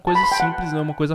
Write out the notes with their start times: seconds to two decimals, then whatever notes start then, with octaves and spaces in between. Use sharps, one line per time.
0.07 A5
0.15 B5
0.23 C6
0.32 G5
0.40 F#5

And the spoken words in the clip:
coisa simples, não é uma coisa